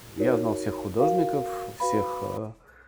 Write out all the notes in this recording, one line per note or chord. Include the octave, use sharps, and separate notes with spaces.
D#4 F#4 A#4 C#5
F#4 A#4 F5
F#4 B4 F5 B5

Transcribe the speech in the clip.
Я знал всех художников, всех, э,